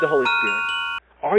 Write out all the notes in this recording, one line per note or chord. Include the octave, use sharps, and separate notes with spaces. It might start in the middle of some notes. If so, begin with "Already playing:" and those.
Already playing: C#6 F#6
A#5 F6 D#7
F7
F#7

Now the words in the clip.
the Holy Spirit? Are